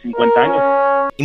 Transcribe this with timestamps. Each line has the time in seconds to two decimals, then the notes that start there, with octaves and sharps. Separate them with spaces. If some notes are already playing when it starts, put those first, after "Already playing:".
0.15 A#4
0.44 C#4